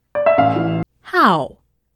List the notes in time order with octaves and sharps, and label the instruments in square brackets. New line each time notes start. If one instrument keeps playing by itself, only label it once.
[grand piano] D5
E5
A1 F5
E3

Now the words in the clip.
How?